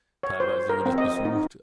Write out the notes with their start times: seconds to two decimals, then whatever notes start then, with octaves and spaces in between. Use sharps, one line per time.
0.23 C#5
0.40 C5
0.69 A#4
0.86 C4
0.98 D#5
1.25 D#4